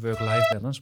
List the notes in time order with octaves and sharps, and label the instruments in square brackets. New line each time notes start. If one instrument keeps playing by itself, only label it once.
[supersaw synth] E5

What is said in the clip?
Work-life balance.